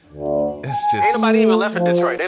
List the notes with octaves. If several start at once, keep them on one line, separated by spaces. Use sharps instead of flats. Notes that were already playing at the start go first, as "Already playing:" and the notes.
D2
G#5
A3
F3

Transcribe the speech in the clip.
It's just Ain't nobody even left in Detroit. They